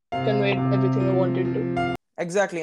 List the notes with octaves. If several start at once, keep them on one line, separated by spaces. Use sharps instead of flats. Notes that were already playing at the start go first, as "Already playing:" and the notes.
C3 F5
C3
F3
F3
F5